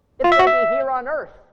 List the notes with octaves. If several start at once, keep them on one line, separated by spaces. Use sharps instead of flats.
F4
E5
F#4
E5